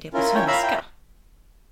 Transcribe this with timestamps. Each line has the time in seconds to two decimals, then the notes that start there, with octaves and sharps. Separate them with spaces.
0.14 C#4 E4 F4 A#4
0.34 C#5 G5
0.47 E5 F5 A#5 B5 E6
0.63 G5